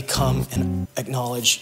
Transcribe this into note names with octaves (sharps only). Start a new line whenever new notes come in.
B1
F#2 F#3 C4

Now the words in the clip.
come and acknowledge